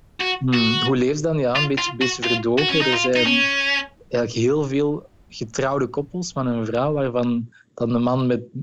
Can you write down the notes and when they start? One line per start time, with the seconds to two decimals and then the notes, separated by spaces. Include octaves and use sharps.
0.20 F#4
0.53 F#4
1.56 F4
1.78 F4
2.02 F#4
2.24 F4
2.58 F#4
2.69 C#4
2.81 D#4
2.92 F4
3.16 D#4
3.26 C#4